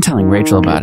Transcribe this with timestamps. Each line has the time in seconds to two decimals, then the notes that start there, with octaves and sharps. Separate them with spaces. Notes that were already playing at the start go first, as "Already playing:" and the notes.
0.19 D#3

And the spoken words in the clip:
telling Rachel about